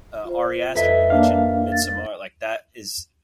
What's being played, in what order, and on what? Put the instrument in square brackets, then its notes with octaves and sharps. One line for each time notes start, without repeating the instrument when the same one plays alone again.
[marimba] F4 C5
[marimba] F2 A4 [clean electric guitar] B4 D#5 E5
[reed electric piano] A#3 D4 F5
[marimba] A6